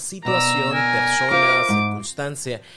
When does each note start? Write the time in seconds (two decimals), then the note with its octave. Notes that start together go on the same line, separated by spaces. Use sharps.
0.25 B2 D5 A#5 E6
0.74 A#4 G#5
1.31 F4 C5 E5 D6
1.69 G#2